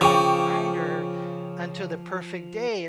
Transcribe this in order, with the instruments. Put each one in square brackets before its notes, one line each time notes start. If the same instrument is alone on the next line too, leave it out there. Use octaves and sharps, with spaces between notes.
[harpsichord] C#3 [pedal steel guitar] F3 [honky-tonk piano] G5 C#6 D6